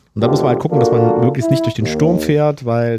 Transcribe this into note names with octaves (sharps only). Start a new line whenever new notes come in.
D#2 G#2 B2 D3 F4 G4
A#3 D4 F4 F#4 A4 A#4
E4
D#2